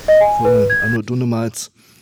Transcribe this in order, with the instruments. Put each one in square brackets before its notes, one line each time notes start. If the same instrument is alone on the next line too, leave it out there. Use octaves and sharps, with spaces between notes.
[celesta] D#5
G#5
B4
G#6